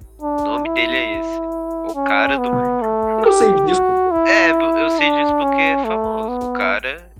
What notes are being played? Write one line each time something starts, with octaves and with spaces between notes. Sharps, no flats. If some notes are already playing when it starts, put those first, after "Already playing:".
D4
E4
C#4
B3
A3
G4
F#4
E4
D4
C#4
A3
B3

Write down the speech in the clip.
O nome dele é esse. O cara do My Por que eu sei disso? É, eu sei disso porque é famoso. O cara.